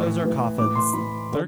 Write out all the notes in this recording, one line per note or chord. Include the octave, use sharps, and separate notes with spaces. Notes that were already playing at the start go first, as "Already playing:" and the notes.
Already playing: A2 E3
A2 E3
A2 E3 D6
C6
A2 E3 B5